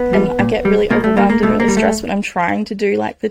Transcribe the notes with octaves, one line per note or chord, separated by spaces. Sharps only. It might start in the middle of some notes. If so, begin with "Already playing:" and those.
Already playing: B3
G3
A#2
G3
B2 A#3
A3
G3 A#3
A#3
B2 A3
A#3
G3
A3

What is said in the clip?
Mm. And I get really overwhelmed and really stressed when I'm trying to do like the